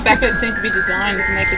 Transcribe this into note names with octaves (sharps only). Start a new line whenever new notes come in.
G6
F6 G#6
A6
G#6
F6 G6 A6
A6 B6
A5 A#6 C7
C7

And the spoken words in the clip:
backpacks seem to be designed to make the